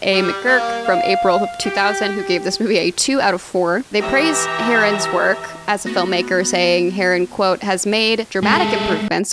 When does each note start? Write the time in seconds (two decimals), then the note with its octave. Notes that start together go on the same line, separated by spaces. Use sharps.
0.13 G3
0.46 A#3
0.84 F5
1.64 G4
4.01 E3 G4 E5 A#5
5.86 A3 B3 F#4 A#6
8.43 G#3 A4